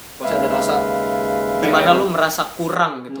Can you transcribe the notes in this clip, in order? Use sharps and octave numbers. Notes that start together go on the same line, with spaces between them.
D#2 C#3 G#3 B4 E5 F5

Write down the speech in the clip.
pasti ada rasa di mana pengen- lu merasa kurang gitu.